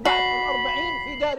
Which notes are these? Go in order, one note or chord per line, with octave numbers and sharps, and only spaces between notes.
F#4 B5 C7 F#7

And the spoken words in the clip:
بعد الأربعين في دار